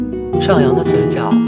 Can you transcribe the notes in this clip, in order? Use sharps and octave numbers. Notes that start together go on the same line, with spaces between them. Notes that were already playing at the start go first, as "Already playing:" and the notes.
Already playing: C2 A#2 G3 D#4
F2 D3 F3 A#3 F4 G4
F#4 G#4
F#4 G#4
D#4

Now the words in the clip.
上扬的嘴角